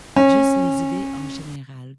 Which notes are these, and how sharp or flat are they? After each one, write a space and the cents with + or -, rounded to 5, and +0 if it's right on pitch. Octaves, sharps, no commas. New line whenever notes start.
C#4 -25